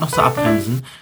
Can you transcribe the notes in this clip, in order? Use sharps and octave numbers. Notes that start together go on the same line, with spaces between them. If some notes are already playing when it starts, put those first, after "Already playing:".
B4
A4
D4
E4